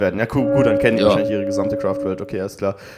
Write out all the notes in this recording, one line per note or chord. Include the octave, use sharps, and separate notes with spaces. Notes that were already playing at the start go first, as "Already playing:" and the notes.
D4 C#5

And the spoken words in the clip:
werden. Ja, cool, gut, dann kennen die ja. wahrscheinlich ihre gesamte Craft-Welt, okay, alles klar.